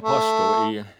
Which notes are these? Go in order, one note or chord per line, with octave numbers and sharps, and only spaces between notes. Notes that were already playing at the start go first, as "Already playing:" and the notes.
A3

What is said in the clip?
pastor i,